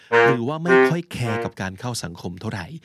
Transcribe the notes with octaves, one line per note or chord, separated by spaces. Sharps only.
A#2
C3
A#2